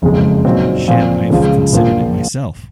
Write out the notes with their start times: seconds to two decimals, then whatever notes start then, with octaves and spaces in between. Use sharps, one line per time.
0.02 F#1 F2 C#3 G#3
0.45 A#2 F#3 C4 D#4
0.88 A#2 F3 C4
1.30 C#2 C#3 F3
1.72 A#1 A#2 F3 A#3 F4